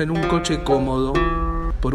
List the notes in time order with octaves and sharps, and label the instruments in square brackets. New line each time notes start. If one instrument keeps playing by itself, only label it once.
[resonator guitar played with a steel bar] G3
[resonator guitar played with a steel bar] F3 [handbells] F4
[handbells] G#4 C#5 G5
[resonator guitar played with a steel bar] E3 [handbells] F4